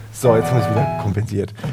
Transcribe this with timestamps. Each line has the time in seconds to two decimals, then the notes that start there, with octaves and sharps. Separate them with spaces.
0.25 E2 B2 D5 F#5
0.42 D5 F#5
0.59 D5 F#5
0.76 E5 G#5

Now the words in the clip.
So, jetzt haben wir es wieder kompensiert.